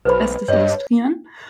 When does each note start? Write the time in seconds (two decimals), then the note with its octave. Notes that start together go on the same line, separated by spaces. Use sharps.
0.05 B1 B4 C5 B5
0.48 G2 C#5 D#5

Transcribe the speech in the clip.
ist das Illustrieren.